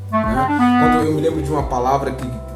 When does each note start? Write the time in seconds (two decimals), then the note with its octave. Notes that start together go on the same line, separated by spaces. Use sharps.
0.13 A3
0.24 A3
0.36 C4
0.47 D4
0.59 B3